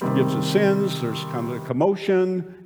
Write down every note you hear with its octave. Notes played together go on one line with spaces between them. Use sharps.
C3 D#3 G3 C4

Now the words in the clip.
forgives his sins, there's kind of a commotion,